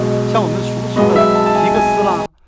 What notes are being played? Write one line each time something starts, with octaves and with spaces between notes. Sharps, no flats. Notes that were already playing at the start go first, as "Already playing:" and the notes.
Already playing: B1 B2 G#3
B1 B2 G#3 B3 D#5
E5
A5
A5
G#5
G#5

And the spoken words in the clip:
像我们熟知的皮克斯啦、